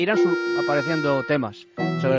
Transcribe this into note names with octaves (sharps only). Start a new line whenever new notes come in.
F4 A#4 B4 G5
B2 E3 F#3 E5